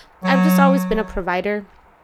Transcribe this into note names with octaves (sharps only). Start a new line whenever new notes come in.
F#3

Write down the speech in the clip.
i've just always been a provider.